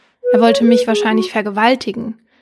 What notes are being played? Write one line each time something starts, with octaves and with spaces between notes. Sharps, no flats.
B4
C#5
G#4
B4
G#4
F#4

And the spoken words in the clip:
Er wollte mich wahrscheinlich vergewaltigen,